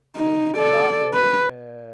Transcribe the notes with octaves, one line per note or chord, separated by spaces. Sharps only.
D#4
A4 D5
B4